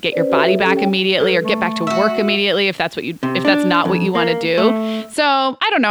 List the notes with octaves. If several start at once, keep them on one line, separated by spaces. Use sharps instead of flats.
C#4 B4 C5 D5
F#4 G4 A4 B4 C#5 E5
F#3 F#4
C#4 G4 A4
C#5 G5
G3 A4 B4
A3
F#4 E5
C3
D4
F2
A#3
A3